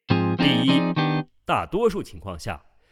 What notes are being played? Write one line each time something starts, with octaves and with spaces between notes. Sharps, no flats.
G#2 F3 C4 F4 G#4
F3 C4 D#4 G#4 D5
F3 C4 D#4 G#4 D5
D#3 B3 D4 G4